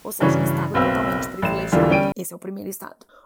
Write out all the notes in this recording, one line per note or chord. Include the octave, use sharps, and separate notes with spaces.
G2 C#3 E3 F#3 C#4
F#1 B1 C4 B4 F5 E6
A1 E7
E1 D3 E3 G3 D4 F4
G3 C#4 G5 D7 D#7